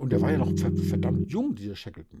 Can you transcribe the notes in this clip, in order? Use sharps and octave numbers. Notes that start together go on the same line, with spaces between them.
F#2 D#3 F3 G3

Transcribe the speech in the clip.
Und der war ja noch verdammt jung, dieser Shackleton.